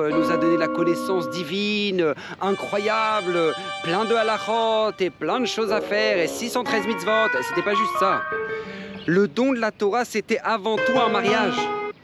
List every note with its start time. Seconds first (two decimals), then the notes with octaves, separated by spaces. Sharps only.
0.10 B3 D#4 C5 C#6 F6
2.45 D5 G5 D6
5.32 G4
5.68 D#2
5.82 F#3
5.97 C4
6.14 C#2
6.66 C#4
6.80 A#4
7.07 B4
7.36 A#4
7.53 F4
7.73 C#6
7.95 D#5
8.12 G6
8.32 A4
8.49 A4
8.65 G3
10.77 C5
10.96 A#3
11.27 B3
11.57 G#4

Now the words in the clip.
euh, nous a donné la connaissance divine, incroyable, plein de halachot et plein de choses à faire et 613 mitzvot. C'était pas juste ça. Le don de la Torah, c'était avant tout un mariage.